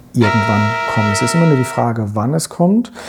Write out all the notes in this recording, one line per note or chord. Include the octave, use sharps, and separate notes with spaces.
A#4 E5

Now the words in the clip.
irgendwann kommen. Es ist immer nur die Frage, wann es kommt